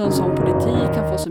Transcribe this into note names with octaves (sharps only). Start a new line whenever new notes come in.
F#1 F#2 D#3 D#4
C#4
D#4
G#1 F#2 C#3 E3
D#2 D#3 D#4